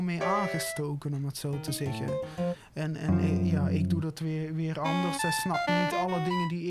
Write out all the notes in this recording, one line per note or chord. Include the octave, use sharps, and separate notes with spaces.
G4 C#5 D5 E5
D#3
D#4
A2
C5
D#3
F3
F#2 F3
C#4
A5
F5
D4
F4
F#4
B5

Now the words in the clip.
mee aangestoken, om het zo te zeggen. En, en eh, ja, ik doe dat weer, weer anders. Zij snapt niet alle dingen die